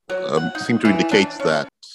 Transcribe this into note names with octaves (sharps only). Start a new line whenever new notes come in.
F#3
F#5
D#4
E3
D4
C#4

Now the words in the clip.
um, seem to indicate that